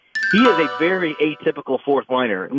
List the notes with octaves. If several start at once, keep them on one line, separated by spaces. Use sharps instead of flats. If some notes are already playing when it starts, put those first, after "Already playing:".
A6
G6
F#6
E6
B4 D5 F#5 B5 D6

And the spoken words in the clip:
he is a very atypical fourth liner.